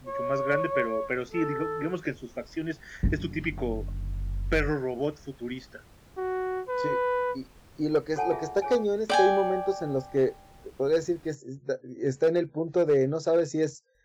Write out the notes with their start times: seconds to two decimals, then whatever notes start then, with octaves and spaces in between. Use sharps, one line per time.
0.07 C#5
1.31 A4
3.03 F#1 D3
6.17 F#4
6.68 B4
8.16 F#4 A4 C#5 F#5 G#5 A5
8.31 F4 F#4 G#4 E5
8.62 G#4 C#5 G#5
9.09 D5 G5 G#5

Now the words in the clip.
mucho más grande, pero, pero sí, digamos que en sus facciones es tu típico perro robot futurista. Sí, y, y lo que es, lo que está cañón es que hay momentos en los que podría decir que está en el punto de no sabe si es